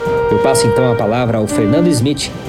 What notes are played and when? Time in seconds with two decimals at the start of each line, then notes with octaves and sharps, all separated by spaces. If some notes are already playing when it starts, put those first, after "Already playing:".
0.01 A#4
1.50 D4